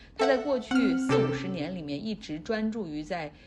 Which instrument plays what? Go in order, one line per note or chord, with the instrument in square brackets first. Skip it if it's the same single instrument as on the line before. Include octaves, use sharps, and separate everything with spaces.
[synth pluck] A4 E5 F#5
[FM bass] C4 [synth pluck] F#5 F6
[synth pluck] C3 G4 A4 [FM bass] C#4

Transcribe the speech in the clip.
他在过去四五十年里面一直专注于在